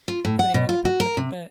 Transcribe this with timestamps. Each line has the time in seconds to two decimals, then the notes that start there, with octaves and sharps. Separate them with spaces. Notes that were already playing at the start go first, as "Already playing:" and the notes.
0.08 F4
0.25 A2
0.39 F#5
0.54 B2
0.69 F4
0.85 F#4
1.00 A#4
1.17 C3